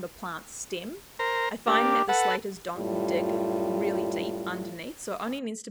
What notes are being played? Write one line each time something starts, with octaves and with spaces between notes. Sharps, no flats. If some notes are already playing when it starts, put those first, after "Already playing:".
A#4 C5 A#5
A#3 D4 G4
A4 B4 F#5
F#2 A2 G3 F4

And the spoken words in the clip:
the plant's stem. I find that the slaters don't dig really deep underneath, so it only needs to